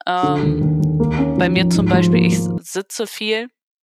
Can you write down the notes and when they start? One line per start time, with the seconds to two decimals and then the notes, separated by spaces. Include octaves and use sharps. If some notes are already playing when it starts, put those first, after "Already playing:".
0.23 D3
0.43 D#2
0.61 D#2
0.80 D#2
1.00 A#3
1.18 C#4
1.38 F3
1.56 F3
1.75 G#2
1.93 F3
2.13 A#3
2.32 F3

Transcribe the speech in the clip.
Ähm, bei mir zum Beispiel, ich sitze viel